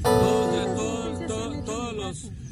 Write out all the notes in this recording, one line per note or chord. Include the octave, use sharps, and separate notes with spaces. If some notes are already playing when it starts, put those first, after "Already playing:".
F#2 B3 A4 B5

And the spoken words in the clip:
Todos, ya, ¿Cuántas todo- diligencias todo- se han hecho todos los